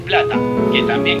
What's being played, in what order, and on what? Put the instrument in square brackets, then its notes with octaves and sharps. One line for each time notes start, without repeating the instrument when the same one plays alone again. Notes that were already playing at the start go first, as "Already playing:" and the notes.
[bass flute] G#4
[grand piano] G#3 B3
[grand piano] F#3 A3 [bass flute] G#4
[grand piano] F#3 A3
C#4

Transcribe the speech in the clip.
plata, que también